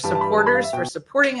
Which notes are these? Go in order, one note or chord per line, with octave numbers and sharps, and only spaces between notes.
G2 E3 G3 A5
A5
B5
A5
B5
F5
E5
B2 G5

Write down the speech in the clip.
supporters for supporting